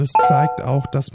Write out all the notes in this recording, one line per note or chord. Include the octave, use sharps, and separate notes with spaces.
B4 F#5 A5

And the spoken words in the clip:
es zeigt auch, dass